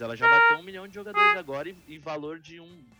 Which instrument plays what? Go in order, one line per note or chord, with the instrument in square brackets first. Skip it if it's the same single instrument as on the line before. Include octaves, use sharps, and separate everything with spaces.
[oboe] A#4
G#4